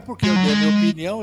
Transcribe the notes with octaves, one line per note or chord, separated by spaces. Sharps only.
G#3
F#3
G#3